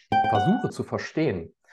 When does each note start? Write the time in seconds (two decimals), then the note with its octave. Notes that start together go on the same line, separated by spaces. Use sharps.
0.12 G5
0.24 G5
0.35 F#5